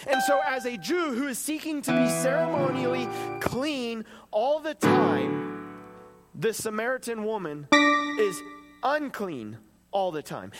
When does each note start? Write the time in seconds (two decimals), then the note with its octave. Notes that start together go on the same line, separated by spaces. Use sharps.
0.13 G5
1.88 E3 B3 E5
2.55 A#2 D3 G4 D7
4.82 A2 D3 E3 F#3 B3
7.72 D4 D6 A#6 B6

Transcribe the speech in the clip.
And so, as a Jew who is seeking to be ceremonially clean all the time, the Samaritan woman is unclean all the time.